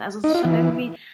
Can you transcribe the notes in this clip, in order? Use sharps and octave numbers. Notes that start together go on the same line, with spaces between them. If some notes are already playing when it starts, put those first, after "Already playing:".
D#4
F4
E3